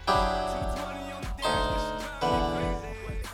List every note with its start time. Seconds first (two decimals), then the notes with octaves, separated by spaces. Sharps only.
0.08 F#3 D4 E4 G4 G#4
1.42 D2 D#4 A5 C6
2.21 E2 D3 B4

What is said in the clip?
220 on the dash, but she drive me crazy.